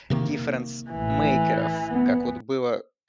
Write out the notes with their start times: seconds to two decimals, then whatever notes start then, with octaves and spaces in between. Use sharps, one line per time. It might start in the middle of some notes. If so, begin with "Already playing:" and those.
0.10 C3 D#3 A#3
0.92 A1 E3
1.91 B3